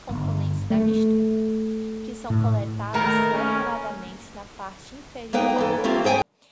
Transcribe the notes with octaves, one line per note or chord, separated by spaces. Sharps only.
G1
A3
A2
D#3 A3 A#3 A#4 B4 A#5 B5
C#4 B4
A#3 B3 D#4 B4 G5
E3 A4
A3 A#3 C4 F4 G4
G#4 C5 G5 G#5